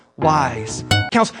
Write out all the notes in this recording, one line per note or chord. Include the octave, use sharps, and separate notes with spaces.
F2 D#3 D#4
A4
B1
G#2 F#5